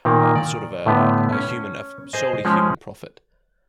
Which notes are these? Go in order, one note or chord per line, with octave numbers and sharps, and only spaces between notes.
A#2 D#3 A#3
D5
A2 D3 A3 B3
C#4
G#4 C5 D#5
F3 G#3 C#4